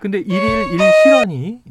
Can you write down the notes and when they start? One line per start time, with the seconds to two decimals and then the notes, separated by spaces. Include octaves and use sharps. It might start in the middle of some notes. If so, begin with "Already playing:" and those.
0.32 C#5
0.79 D#5